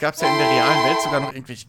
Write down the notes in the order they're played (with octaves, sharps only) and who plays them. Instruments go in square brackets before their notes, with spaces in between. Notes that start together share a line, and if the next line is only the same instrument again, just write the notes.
[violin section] E4 A4 G5 C6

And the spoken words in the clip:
gab es ja in der realen Welt sogar noch irgendwelche